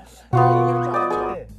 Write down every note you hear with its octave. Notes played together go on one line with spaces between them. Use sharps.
B2 B3 F4 F#4
D5 D#5 G6 A6
G#4